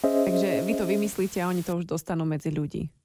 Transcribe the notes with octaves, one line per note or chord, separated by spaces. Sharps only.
C#4 G#4 C5 D#5 E5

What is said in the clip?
Takže vy to vymyslíte a oni to už dostanú medzi ľudí.